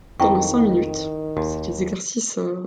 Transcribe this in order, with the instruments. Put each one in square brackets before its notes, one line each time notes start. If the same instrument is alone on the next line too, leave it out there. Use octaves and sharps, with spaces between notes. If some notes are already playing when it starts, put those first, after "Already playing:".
[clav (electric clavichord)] F2 [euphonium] D#3 [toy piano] E4 G5 C#6
[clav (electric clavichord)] D#2 [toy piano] F#4